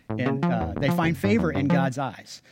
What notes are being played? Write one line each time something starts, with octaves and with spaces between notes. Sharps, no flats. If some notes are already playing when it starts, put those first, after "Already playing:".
A1
C#3
F3
E2
D#1
F3
F#1
G#2
E2
G2
F3